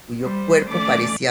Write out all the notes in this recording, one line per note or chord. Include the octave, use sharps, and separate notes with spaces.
G3 C5
D#3 A3 C#4 D5 D6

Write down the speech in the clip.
cuyo cuerpo parecía